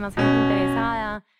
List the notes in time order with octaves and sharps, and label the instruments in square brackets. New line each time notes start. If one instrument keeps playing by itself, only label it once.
[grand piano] B2 C#4